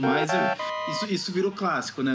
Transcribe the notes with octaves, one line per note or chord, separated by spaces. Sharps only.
F#4 A4 A#4 F5 G5
C#5 E5 F5 G5 A5
D#5 B5 C6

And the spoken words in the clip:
mais. Isso, isso virou clássico, né?